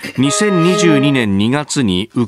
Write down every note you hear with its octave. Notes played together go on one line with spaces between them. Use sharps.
G#4 D#5
G#3